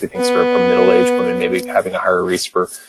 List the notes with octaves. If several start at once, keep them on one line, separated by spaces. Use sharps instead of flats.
B3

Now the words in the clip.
We think sort of middle-aged women, maybe having a higher risk for